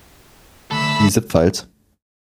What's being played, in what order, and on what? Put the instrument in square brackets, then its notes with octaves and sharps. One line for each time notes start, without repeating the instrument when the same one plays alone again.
[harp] D3 A3 [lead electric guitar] A4 [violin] B5 E6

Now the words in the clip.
Wie Zipfiles.